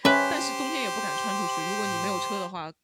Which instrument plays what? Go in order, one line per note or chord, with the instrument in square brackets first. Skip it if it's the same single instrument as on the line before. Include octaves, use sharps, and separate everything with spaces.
[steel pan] C#4 [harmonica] G4 C5 [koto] B4 E5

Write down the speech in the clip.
但是冬天也不敢穿出去，如果你没有车的话。